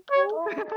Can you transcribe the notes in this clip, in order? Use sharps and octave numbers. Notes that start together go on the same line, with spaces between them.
C#5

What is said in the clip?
哦，